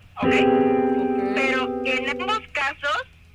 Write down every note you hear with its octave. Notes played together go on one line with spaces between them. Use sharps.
B3 C4 G4 G#4